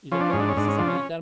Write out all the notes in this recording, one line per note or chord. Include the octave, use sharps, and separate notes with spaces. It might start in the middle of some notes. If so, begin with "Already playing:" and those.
F3 C#4
D4
G#2 C#4
D4
C#4
G#2 D4
C#4
F3 D4
C#4